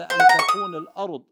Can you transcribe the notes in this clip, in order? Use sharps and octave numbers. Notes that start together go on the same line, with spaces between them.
C5
F#5
A#5
C#6
D#6